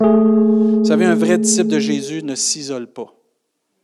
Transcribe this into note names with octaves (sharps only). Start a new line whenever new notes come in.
A3 G#4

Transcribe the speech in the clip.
Vous savez, un vrai disciple de Jésus ne s'isole pas.